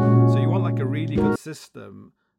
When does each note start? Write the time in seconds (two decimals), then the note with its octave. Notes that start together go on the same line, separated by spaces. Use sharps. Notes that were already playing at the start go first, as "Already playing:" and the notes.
Already playing: A#2 G#3 C#4 F#4
1.15 G#3 D#4 F#4 A#4